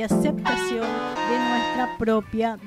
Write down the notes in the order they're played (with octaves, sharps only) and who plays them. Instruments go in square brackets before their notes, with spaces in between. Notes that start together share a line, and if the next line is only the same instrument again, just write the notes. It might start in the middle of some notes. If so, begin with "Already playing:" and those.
[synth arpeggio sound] F3 G3 A3
[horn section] F#4 [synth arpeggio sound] A5 B5 F#6
[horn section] D3 B3 G#4
F3 D#4 A#5